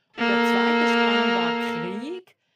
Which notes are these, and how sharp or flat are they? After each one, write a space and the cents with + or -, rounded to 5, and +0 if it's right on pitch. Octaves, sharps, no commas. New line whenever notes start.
A#3 +10 A4 +0